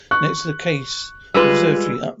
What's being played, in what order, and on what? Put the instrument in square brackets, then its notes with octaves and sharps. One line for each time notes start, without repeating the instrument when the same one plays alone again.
[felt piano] C#6 F#6
[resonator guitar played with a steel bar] G3 G#3 B4 [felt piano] F4 E6